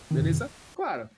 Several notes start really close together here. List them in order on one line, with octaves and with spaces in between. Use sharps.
D#3 C3 F#2